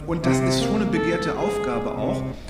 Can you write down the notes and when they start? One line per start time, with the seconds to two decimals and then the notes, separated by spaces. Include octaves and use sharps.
0.23 C3
0.58 A#3
0.93 A4
1.37 G#4
1.95 C3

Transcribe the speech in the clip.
und das ist schon eine begehrte Aufgabe auch,